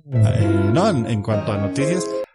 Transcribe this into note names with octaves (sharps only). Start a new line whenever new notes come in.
D2 E5
G2 D3 C#4 E4 F4
F#2 D#3 D#5
C#4
E4 G#4 C5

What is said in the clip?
eh, no, en, en cuanto a noticias,